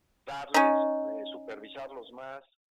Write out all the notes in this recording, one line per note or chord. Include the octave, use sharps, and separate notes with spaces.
C#4 D#4